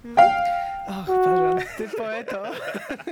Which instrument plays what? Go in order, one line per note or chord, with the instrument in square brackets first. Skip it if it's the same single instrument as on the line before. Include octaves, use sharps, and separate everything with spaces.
[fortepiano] F5 G5
[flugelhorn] F#4